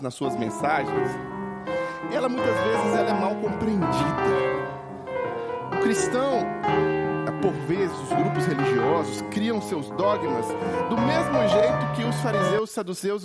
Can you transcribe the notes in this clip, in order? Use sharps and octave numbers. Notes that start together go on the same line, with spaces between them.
G#3 F4
E4
D#2
G#4
G4
C2 F#4
G3
E3 C5
E3
A2 C5
C#5
G#3 A#4
F4
G#3
E2
C2 E4
D4
C2 G4
C#5
C5
C#3
F#2
C5
B4
A#2 A#4
B4
C2
G4
D#2 F#4
G#3 F4
G#4
D#2 G4
D#2
D3
F#2
D2 F4
F#4
D2
G4
G4
G#2 G#4
G#2
G#3
G#2
B4
A#4
F3 A4
A#4
F2
B4
C2 C#5
D5
C2 D#5
D#5
D2 D5
D2
D5
F#3 C#5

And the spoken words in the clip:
nas suas mensagens, ela muitas vezes ela é mal compreendida. O cristão, por vezes, os grupos religiosos criam seus dogmas do mesmo jeito que os fariseus, saduceus,